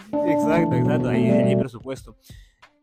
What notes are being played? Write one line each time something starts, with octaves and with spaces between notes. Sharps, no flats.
D4
D4
A3
E3
B2
F#3
B2
A3
G3
B2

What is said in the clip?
exacto, exacto. Hay, hay presupuesto.